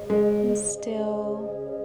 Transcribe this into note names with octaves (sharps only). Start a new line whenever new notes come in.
G#3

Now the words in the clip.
and still